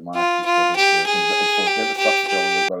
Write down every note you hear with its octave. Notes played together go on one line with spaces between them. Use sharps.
F4
F4
G4
G#4
G4
G4
G4